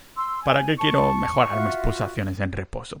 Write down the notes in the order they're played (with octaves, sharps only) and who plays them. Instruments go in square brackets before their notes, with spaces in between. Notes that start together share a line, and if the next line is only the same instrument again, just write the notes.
[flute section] C6 E6
G#5
[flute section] A5 [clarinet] C#6
[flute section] F4 F#4 E5